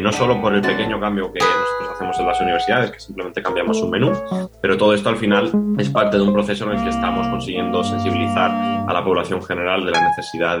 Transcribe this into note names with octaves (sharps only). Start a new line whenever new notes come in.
A1 D2 D4 D#4 G4 F#5 B6 D#7
F#3 A3 B3 C#4 F#4 D5 A5 C6
G#4 B4
F#5
A#4
A3
C#5
F#3
B4
G#3
C#3
D#5
C5
C2 A#3
G2 A#3
G#5